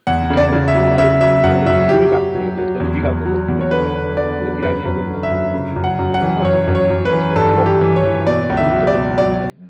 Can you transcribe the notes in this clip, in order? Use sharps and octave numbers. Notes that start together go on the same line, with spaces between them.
E2 F#5
C#3
D5
C#3
E5
F#3
C#3 E5
F#3 E5
F#2 F#5
F#2 E5
F#3 G4
F#3
F#3
F#3
E2
E2
F#3
E2
C#5
D3 B4
D3
D3 D5
F#3
F#2 B4
F#2
D3
E5
F#2
C#3
F#2
F#5
F#2
F#5
E3
F#2 C#5
F#2
C#5
F#2
B4
E3
G2 A4
E3
G4
E3
C#5
E3
B2 D5
C#2
E5
F#3
D5
B2
F#3 D5